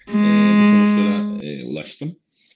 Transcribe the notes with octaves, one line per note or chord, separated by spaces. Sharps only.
G#3